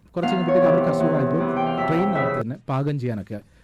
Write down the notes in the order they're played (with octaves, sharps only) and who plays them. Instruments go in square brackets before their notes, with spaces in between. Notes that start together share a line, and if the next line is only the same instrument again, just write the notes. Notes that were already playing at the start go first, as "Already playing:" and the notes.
[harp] E2 F5
C#5
C3 E3
E2
C3 E3
G5
F5
F2 E5
G5
C#3 E3 E5
E5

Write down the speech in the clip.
കുറച്ച് കഴിഞ്ഞപ്പോഴത്തേക്ക് അവർക്ക് അസുഖമായപ്പോൾ ട്രെയിനകത്ത് തന്നെ പാകം ചെയ്യാനൊക്കെ